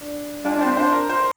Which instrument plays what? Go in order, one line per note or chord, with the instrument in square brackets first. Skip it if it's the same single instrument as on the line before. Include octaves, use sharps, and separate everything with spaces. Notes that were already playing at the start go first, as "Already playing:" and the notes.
Already playing: [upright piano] D4
[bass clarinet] D4 [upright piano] F4
[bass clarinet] D4
[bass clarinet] C4 [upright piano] C5
[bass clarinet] D4 [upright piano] C5
[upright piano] A#4
C5